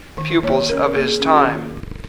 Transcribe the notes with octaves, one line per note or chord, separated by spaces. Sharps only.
D#3
A#3 C#5
C#4 A#4
A#3 G#4
C#4
F#4
D#3